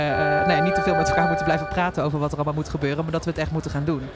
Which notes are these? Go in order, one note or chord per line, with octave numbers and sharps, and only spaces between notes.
G4 D5 G5 F#6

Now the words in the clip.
eh, nou ja, niet te veel met elkaar moeten blijven praten over wat er allemaal moet gebeuren, maar dat we het echt moeten gaan doen.